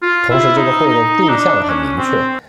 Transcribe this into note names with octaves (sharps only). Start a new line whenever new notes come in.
F4
E4
D#4
D#4
D#4
D4
D4
C#4
C4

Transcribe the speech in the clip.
同时这个会的定向很明确。